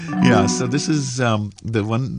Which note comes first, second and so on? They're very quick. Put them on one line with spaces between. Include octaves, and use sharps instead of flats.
D4 F#3 F3 B3 F#4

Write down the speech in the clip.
yeah. So this is um, the one.